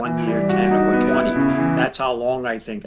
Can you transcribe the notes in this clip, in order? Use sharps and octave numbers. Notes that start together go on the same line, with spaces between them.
E3
G3
F#4
D#4
B3
E4
C#3
E3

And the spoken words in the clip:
one year, 10 or 20. That's how long I think.